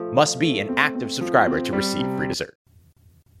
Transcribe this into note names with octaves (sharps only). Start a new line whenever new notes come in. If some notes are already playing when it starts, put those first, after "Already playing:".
Already playing: F3 A3
F3
A3
C4
C4
F3
C4
G3
C3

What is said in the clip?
must be an active subscriber to receive free dessert.